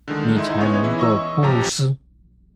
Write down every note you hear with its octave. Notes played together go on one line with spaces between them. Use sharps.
D3 D#3 G#3
D#4 E4 C6
B3 C#4 D#4 G#4 C#5
E3 E4
D#5 C#6 E6
A1 F3 C#4 G4 A#5